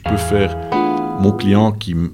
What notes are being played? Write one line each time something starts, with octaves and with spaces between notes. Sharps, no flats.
E2 E3 G#4 F5
A3 B3 D4 F4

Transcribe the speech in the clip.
peux faire mon client qui,